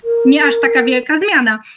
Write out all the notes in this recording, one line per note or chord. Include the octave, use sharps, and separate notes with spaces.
A#4
A#4